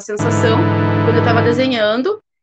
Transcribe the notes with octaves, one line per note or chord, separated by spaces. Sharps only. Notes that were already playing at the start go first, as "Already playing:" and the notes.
G#2 D3 E3